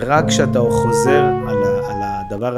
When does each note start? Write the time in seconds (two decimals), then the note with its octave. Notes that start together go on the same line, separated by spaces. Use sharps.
0.16 A2 C#3 A3 C5
0.63 A#4
1.06 F#4
1.42 B4
1.84 G#5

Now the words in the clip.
רק כשאתה חוזר על, ה, על הדבר